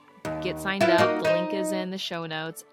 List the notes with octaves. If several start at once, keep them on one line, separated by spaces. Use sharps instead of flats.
D#2
E4 F4 B4
A#3 D#4 F#4
D#4 C5